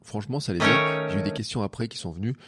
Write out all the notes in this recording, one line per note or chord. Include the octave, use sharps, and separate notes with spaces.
D#3 A3 C#4 D#4 A#4 C#5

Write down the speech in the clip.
Franchement, ça allait bien. J'ai eu des questions après qui sont venues.